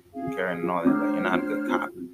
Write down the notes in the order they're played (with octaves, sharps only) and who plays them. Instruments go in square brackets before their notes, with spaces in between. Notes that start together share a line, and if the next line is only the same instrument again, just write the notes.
[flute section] G#4 F5
[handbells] A3 D4 [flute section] C5 C#5 F6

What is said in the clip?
caring and all that, but you're not a good cop.